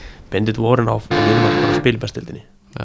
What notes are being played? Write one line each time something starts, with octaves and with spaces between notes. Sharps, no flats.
D3 F4